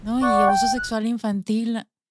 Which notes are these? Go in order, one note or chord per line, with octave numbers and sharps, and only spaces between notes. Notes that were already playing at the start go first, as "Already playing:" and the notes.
D5 F#5 C#6
G5
F#6